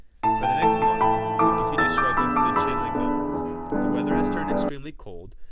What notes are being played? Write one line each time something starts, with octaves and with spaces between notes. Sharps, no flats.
A2 A5
G5
E3 A3 A5
A5
A2 G5 B5
E3 A3 A5 D6
E2 E6 A6
D6 G6
D3 B3 B5 E6
A5 D6
E2 B5 E6
D3 B3
E2
D3 G3 B3
E2
D3 G3 B3